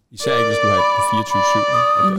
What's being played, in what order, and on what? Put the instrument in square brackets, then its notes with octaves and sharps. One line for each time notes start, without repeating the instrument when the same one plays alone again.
[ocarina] A#4 [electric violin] D5 D6
[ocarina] B5
[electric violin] D5 [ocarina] B5
[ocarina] D#6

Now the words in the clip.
Især ikke, hvis du har på 24-7. Ikke? Og, mm. Mhm.